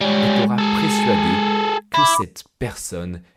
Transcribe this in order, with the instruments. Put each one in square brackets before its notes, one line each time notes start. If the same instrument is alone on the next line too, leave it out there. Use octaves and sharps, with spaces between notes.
[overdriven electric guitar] G3 C#4 [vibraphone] G#3
[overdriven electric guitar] G#4 A4
[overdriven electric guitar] E4 [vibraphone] B5 D6